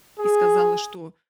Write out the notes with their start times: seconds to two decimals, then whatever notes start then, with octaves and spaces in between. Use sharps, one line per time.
0.19 G#4